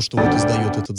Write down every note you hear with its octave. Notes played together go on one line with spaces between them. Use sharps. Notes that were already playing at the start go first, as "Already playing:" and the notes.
D2 B2 D3 D5 G5 A6